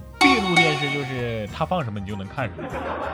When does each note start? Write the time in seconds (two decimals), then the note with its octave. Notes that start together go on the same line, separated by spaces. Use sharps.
0.21 F#4
0.56 F#4